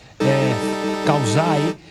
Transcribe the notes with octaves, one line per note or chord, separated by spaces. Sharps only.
G3 D#4 A4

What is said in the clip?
é, causar aí,